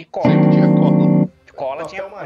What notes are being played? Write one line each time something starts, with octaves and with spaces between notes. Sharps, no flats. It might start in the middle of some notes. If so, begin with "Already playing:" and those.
D#3 F#3 A#3 C4 D4